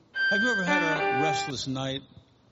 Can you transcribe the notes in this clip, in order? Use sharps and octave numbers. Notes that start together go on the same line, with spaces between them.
G6
D4
G4